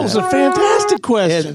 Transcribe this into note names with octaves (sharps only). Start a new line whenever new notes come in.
F#4
G#4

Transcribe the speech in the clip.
it was a fantastic question.